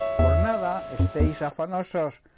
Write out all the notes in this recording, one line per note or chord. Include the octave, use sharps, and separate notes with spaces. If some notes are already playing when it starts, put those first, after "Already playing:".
Already playing: C#5 E5
E2 E5
F#2
E2